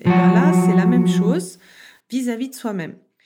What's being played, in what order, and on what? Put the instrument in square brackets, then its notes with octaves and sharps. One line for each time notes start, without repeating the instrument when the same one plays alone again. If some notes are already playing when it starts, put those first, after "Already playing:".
[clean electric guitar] F3 F#3 F#4